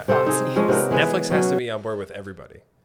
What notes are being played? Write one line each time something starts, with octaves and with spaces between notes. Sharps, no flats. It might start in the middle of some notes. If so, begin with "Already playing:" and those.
C3 C4 A4 C5
D#4 G#4
F3 G#3 C#4 D4
C3 B3 D#4 A#4
E3 G#3 G#4 B4
B2 F#3 C#4 F#4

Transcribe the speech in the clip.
or Fox News. Netflix has to be on board with everybody.